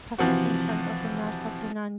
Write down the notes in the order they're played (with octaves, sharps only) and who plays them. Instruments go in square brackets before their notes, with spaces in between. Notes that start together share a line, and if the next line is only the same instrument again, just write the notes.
[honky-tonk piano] C3 E3 F3 C4 F#4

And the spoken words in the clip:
passiert nämlich ganz oft in der stationären